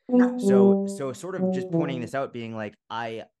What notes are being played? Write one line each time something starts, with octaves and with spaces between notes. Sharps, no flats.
B3
G3
F#3
E3